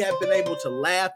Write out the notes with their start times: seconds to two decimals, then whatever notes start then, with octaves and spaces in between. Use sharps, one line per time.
0.11 C5
0.23 D5
0.34 B4
0.46 C5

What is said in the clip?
have been able to laugh